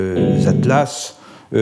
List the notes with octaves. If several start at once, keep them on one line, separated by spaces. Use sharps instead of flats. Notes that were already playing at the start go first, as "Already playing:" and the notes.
A2 D3 F#3 G3 A3 B3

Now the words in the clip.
atlas